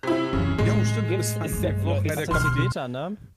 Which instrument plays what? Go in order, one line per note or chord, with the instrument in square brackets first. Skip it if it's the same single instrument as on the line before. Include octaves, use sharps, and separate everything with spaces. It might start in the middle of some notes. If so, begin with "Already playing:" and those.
[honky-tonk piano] C3 E4
[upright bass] F#2 E3 [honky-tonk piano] C#3
[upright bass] A2 [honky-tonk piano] G#3
[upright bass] G2 A3
[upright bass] D2 B2 [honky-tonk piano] C6 F6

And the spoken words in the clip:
Jo, stimmt, Gibt's- das ist ist der Woche. ist da Ist das die kommt die, Beta, ne?